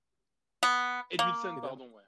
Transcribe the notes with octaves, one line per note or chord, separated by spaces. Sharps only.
B3
A#3